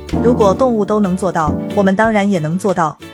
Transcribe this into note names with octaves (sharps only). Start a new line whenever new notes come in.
E2 D3 F3 A#3
F2 A2 E3 G3 D4